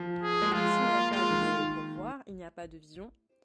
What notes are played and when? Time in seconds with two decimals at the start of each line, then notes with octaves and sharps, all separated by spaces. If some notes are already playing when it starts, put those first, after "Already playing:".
Already playing: F3
0.22 G#4
0.42 G#3
0.52 F3 F4
0.82 A#3
1.11 G#3 F4
1.30 D#3
1.41 D#3